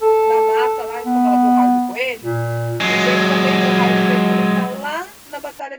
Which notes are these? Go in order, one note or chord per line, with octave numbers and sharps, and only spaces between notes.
A4
B3
A#2
F#3 G#3